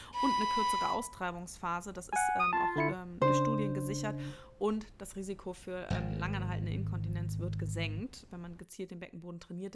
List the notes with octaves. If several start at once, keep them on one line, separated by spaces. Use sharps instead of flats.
B5
F#5 G#5
D#6
F4 A5
D3 E4 C#7
C#3 D4 C5
D#1 G#1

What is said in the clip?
und eine kürzere Austreibungsphase. Das ist ähm, auch ähm, durch Studien gesichert und das Risiko für ähm, langanhaltende Inkontinenz wird gesenkt, wenn man gezielt den Beckenboden trainiert.